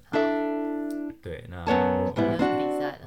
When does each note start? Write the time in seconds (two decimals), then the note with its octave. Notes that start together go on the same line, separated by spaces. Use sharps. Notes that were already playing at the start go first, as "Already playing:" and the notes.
0.13 D4 E4 A4 E5
1.67 F#2 B3 C#5 A5
2.16 G#2 G3 B3 E4
2.39 C4 D4 F#4